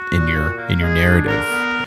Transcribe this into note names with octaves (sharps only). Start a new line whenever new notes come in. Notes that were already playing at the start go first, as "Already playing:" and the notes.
Already playing: F#4
A#2
A#2
A#3
G#3 G#4
D4
D3 A#4
B3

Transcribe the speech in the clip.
in your in your narrative